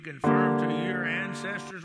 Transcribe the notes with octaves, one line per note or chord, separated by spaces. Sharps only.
D3 G3 A#3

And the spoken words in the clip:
confirmed to your ancestors